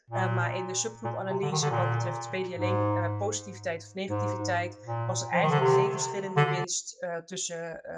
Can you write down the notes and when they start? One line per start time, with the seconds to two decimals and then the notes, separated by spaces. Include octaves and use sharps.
0.10 A#2
1.04 A#2
1.30 C3
1.42 D3
1.52 D#3
1.62 D3
1.70 A#2
2.56 G#2
4.09 G#2
4.85 A#2
5.33 F3
5.42 D#3
5.50 D3
5.60 C3
6.36 D3